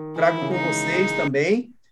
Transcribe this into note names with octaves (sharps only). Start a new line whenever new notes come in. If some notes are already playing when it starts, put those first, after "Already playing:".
Already playing: D#3
E3 E4
C#3
D#4
G#3
G#3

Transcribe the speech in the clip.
Trago com vocês também